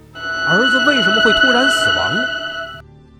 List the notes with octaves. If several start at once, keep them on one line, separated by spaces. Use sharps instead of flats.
E5 F#6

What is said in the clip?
儿子为什么会突然死亡呢？